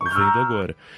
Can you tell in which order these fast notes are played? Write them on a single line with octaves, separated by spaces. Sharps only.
C#6 G6 F6 E6 A#5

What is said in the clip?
vendo agora.